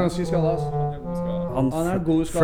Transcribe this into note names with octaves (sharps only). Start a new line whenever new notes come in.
F3
E3
D#3
D3
D3
F3
B2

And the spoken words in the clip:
ganske skalla, ass. Han er god skada. Han, Han er god skada.